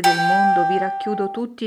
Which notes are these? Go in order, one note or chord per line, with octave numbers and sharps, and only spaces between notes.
G4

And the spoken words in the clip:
del mondo vi racchiudo tutti